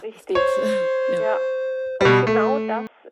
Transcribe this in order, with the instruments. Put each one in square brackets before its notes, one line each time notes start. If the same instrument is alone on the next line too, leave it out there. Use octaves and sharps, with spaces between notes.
[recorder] C5 [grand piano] C#5
[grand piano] B2 G3
A3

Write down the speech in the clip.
Richtig. Äh, ja. ja. Und genau das